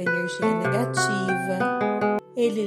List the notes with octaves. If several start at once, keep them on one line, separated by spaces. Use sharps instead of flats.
B4
A3
C3
F#4
G5
B3
G#3
G#3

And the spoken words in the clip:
a energia negativa, ele